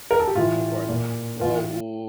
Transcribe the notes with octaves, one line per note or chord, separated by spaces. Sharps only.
A#4
A4
G4
A2 E3 F4
A#2
A2 E3 F4